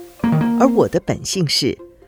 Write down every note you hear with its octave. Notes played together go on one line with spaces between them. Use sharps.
A#3
D#3
A#3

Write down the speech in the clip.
而我的本性是